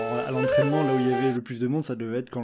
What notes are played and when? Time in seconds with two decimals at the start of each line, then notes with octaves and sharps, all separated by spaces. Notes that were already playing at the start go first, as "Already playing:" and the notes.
Already playing: A4
0.34 A4
0.43 C5
0.52 D5
0.62 A4
0.71 G4
1.10 G4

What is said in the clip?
à l'entraînement, là où il y avait le plus de monde, ça devait être quand